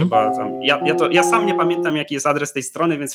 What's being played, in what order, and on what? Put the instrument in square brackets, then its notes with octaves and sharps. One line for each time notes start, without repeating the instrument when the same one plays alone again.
[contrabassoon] C3 [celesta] F#5
[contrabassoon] F3 [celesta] F#5
[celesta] G#5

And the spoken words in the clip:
trzeba tam, ja, ja, to, ja sam nie pamiętam, jaki jest adres tej strony, więc